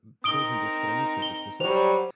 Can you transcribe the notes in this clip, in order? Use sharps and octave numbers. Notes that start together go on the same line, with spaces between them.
C4 D#4 A#4 D#6 D7 G7
G7
F#3 G3 C5 F7